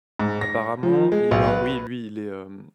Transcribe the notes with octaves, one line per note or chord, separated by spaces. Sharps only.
G#2
A#6
F3
G#3
B1
B4